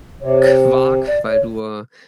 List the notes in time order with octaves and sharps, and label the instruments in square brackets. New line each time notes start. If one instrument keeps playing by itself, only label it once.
[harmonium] C3 [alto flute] C#5
[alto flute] D5
C#5